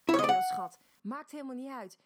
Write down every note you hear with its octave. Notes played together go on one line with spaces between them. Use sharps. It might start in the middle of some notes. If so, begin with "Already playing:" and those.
E4
C#5
D#5
D5
F#5